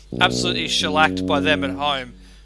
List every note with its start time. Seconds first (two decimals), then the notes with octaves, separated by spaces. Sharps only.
0.12 B1
0.81 F#2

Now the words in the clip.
absolutely shellacked by them at home.